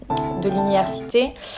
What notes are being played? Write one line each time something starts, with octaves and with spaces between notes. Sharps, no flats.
D2 C3 A3 E4 A5
G5
A5
G5
E5
C3 A3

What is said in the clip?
de l'université.